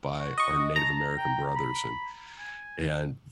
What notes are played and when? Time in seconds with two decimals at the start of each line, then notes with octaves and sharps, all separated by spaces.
0.19 F#4
0.38 D#5 C#6
0.76 A5 A#5
1.17 G5
1.56 B5
2.39 G#5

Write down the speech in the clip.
by our Native American brothers and and